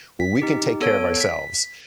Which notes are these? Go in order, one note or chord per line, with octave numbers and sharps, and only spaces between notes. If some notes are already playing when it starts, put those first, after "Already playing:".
B6
D#4 G4
B3 A4 C#5 D7
B6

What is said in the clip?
where we can take care of ourselves,